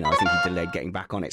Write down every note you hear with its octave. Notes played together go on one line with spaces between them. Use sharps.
B5
C#5
A5
F5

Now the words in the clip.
know, I think he delayed getting back on it.